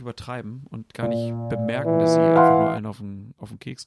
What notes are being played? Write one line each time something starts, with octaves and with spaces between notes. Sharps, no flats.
A#2
E3
F5 F#5 C6